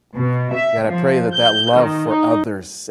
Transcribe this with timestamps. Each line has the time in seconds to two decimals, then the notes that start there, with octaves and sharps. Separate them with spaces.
0.14 B2
0.52 E5
0.87 F3
1.34 G6
1.76 D#3
2.09 D#4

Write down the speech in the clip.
God, I pray that that love for others